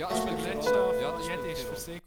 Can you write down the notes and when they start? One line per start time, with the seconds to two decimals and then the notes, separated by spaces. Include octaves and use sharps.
0.10 A#2 F#3 A3
0.66 B4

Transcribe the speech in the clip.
Ja, kannst spielt bei der keine letzten Rolle. anfangen, Ja, das jeder ist für sich.